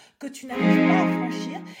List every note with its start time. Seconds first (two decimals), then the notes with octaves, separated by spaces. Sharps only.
0.54 F3 G#3 C4 D#4 G#4